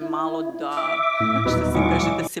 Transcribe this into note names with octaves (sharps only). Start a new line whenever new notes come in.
E4
E5 D6
A2
D#1 F#3 B3 D#4
B1 E3 G#3 C#6 D6